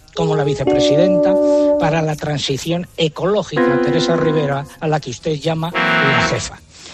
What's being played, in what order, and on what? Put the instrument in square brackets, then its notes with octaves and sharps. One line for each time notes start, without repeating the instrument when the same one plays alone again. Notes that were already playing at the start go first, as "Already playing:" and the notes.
[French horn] G#4
[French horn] D4 [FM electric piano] F#4
[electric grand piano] B3 C4 F4 B4 G#6 A#6
[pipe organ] E3 F#3 A#3 C4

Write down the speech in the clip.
como la vicepresidenta para la transición ecológica, Teresa Rivera, a la que usted llama la jefa.